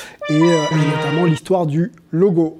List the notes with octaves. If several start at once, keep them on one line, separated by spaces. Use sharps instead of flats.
D5
B5
D#3
A#4